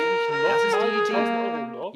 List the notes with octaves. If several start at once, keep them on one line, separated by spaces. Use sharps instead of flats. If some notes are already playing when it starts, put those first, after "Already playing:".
Already playing: A#4
A#4
G#4
A#3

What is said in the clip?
kriege ich Das ist nochmal die Idee. 1000 Euro oben drauf.